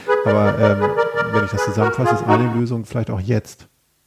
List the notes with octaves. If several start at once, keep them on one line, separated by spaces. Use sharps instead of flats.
G#4 B4
A#4 D5
A#4 D5
A#4 D5
G#4 B4
A#4 D5
A#4 D5
A#4 D5
G#4 B4
F#4 A#4
F4 G#4
D#4 F#4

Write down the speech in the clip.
Aber ähm, wenn ich das zusammenfasse, ist eine Lösung vielleicht auch jetzt.